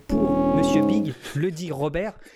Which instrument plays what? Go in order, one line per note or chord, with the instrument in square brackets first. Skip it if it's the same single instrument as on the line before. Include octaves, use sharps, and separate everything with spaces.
[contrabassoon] E1 [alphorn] C#4
[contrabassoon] G#2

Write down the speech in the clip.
pour Monsieur Big, le dit Robert,